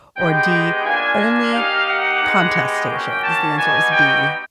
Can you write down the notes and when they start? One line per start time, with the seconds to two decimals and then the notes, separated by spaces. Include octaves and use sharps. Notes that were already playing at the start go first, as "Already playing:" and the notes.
0.17 G#3 B3 D#4 G4 G5
0.50 G5
0.85 A#3 D4 F4 G#5
1.20 G#5
1.53 A#3 D#4 G4 F5
1.88 F#5
2.22 G#3 B3 D#4 G4
2.55 G5
2.90 A#3 C#4 F#4
3.23 A5
3.58 G3 B3 D#4 F#4 G#5
3.91 G5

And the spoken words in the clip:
Or D. Only contest stations. The answer is B.